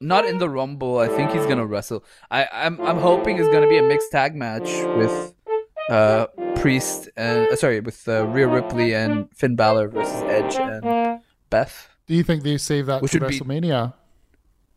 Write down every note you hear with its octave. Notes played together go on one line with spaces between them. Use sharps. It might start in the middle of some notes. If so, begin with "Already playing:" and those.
A#4
A2 G3 A4
A2 F3 F4
G4
A4
D#2 D3 F3
A4
D#5
G4
F2 D#3 G3 F4
A4
A2 F3 G4
D#4
D#4
D4
C5
D2 C3 D#3 G3 A#4
D4
C4
A#3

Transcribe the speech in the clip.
not in the Rumble. I think he's gonna wrestle. I, I'm I'm hoping it's gonna be a mixed tag match with uh Priest and uh, sorry with uh, Rhea Ripley and Finn Balor versus Edge and Beth. Do you think they save that Which for would be- WrestleMania?